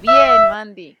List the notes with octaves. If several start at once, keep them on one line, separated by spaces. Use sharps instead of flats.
E5
E5